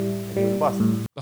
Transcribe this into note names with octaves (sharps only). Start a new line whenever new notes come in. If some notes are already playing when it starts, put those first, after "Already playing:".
Already playing: A2 G3 E4
G3
A2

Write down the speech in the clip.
and he was a bust.